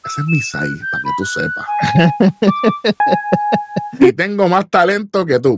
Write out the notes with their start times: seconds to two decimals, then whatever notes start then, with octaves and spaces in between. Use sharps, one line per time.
0.04 E6
0.28 E7
0.52 F#6
0.82 G6
1.05 B5
1.21 F#6
1.67 G#5
2.47 D6
3.00 G#5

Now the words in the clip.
Ese es mi size, para que tú sepas. y tengo más talento que tú.